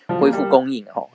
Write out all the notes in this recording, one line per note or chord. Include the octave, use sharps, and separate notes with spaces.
F3
A#3
G3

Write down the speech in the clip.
恢复供应吼。